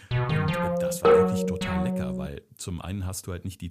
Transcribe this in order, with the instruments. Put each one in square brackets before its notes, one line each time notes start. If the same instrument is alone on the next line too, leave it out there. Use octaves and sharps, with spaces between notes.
[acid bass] B2
D#3
F3
[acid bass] F#3 [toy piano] A#4
[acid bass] F#3